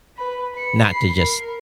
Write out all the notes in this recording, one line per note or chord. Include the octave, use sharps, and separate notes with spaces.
B4 B5
B5 C#7
B5 C7
A#4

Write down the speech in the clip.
not to just